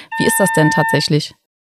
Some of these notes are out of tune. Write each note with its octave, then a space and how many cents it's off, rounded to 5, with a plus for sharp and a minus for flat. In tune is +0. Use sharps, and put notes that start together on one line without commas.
A5 +40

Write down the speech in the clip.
Wie ist das denn tatsächlich?